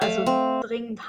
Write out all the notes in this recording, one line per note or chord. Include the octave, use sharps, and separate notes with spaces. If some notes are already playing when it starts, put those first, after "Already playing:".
A3 F5
C4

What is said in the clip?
also dringend